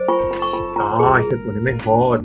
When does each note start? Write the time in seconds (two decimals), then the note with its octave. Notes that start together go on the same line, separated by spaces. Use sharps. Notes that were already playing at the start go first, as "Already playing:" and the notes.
Already playing: C5
0.08 F4 C#6
0.31 F4
0.42 C#6
0.53 F4
0.76 F4 A#5
0.99 G#4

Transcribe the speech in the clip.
No, y se pone mejor.